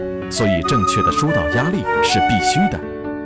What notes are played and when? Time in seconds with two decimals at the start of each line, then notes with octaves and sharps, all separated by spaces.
0.36 E5
0.63 D#6
1.26 D5
1.84 A#4
2.08 F#5